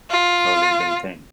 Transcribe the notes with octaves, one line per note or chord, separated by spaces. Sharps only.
F4